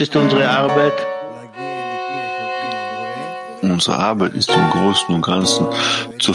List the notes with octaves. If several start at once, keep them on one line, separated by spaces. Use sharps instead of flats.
D3 G#3 A3 D4
A4 C#5 D5 F#5 A#5 C#6
F#4 C5
F#4 A#4 G5 A5
A#2 B3 C#4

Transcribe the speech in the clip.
ist unsere Arbeit. Unsere Arbeit ist im Großen und Ganzen zur